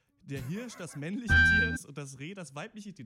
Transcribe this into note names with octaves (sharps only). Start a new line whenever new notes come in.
E2 B3 G5